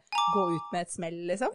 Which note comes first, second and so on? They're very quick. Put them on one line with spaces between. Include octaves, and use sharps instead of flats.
G#5 A#5 D6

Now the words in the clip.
gå ut med et smell, liksom.